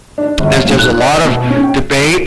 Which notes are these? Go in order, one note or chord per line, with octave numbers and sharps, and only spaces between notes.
D4
G1
F5
B1
F#6
D5
B2
B2
C#4
G5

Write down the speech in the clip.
There's, there's a lot of debate.